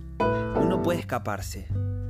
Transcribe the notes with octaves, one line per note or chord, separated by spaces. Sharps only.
A2 B4
G3 B3 E4 A4